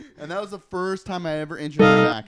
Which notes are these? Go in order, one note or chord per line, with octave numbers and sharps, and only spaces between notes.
C3 G3 D#4 A4 F5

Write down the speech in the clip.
And that was the first time I ever injured my back.